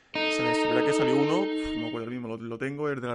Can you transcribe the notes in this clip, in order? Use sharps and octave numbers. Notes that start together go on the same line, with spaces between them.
D#4 A4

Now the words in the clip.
Se verá que salió uno, no me acuerdo el mismo, lo, tengo, el de la